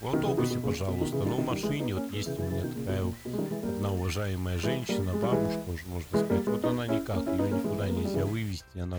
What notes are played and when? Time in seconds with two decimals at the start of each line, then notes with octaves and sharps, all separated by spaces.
0.13 B2 D#3
0.25 C#3 E3
0.37 B2 D#3
0.50 B2
0.63 A#2 C#3
0.88 B2
1.01 B2 D#3
1.12 C#3 E3
1.25 D#3 G3
1.38 B2 D#3
1.51 D#3 G3
1.63 E3 G#3
1.79 B3 D#4
1.97 A#3 C#4
2.13 G#3 B3
2.26 C#3 E3
2.38 C#3 E3
2.50 C#3 E3
2.63 B2 D#3
2.75 A#2 C#3
2.89 B2
3.01 A#2
3.25 B2
3.33 G#3
3.38 D#3 G3
3.51 E3 G#3
3.63 G3 A#3
4.63 E3 G#3
4.89 G3 A#3
5.13 G#3
5.23 G3
5.31 E3 G#3
6.13 E3 G#3
6.30 G3 A#3
6.47 G#3 B3
6.64 B3 D#4
6.88 C#4 E4
7.14 A#3 C#4
7.26 C#4 E4
7.39 B3 D#4
7.51 A#3 C#4
7.64 E3 G#3
7.80 B3
7.89 A#3
7.96 G#3
8.05 G3
8.14 C#3 E3